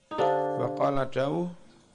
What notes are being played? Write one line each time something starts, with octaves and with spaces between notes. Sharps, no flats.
D#4
D3 D4 G4 C5 F5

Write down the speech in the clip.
Wa qala dawuh